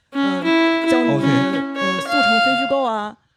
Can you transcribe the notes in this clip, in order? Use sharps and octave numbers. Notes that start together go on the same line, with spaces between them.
C#4
E4
E4
C#4
C#5
F5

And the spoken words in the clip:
嗯、教你呃速成非虚构啊，